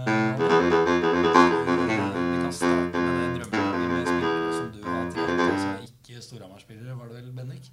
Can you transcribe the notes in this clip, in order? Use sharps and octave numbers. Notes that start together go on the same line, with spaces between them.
A2
E2
E2
F2
E2
F2
E2
F2
E2
F2
E2
F2
F2
A2
G2
F2
F2
F2
A2
G2
F2
F2
F2
E2
F2
E2
F2
F2
G2